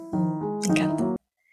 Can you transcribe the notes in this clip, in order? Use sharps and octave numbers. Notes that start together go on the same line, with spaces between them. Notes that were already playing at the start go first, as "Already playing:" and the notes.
Already playing: E4
D#3
G#3
D#3 D#4
E4
F#3 A#3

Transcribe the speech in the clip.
Mm, me encanta.